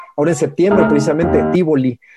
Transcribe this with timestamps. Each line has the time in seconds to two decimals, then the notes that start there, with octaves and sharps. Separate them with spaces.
0.71 A3 D#4 G#4 F6
1.22 D#2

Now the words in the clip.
Ahora en septiembre, precisamente, Tivoli,